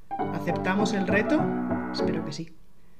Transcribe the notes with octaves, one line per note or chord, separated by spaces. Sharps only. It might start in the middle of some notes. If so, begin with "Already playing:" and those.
G5
G2 D3 G3 F#5
G2 D3 G3 G5
B1 B2 A3 G5
B1 B2 A3 D5
E5
B1 B2 F#3 F#5
B1 B2 F#3
A2 F#3 A3 C#4